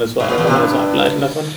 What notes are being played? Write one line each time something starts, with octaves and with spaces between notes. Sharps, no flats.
G#2
A#2
E2
C3
G2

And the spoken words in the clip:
das so, kann man das so ableiten davon?